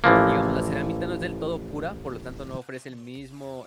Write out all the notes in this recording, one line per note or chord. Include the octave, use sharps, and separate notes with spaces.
A1 E3 F3 A#3